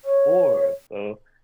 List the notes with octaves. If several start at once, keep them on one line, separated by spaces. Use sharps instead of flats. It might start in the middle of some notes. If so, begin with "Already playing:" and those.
C#5